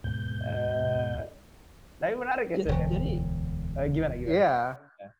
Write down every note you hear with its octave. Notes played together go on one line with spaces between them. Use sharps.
D#2 G#2 B2 G6
E1 D2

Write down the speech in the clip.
Eh, tapi menarik ya, ya? jadi Eh, gimana, gimana? iya